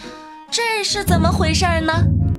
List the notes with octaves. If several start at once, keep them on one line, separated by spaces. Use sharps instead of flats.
D1 F2 E3 G3
G1 D#2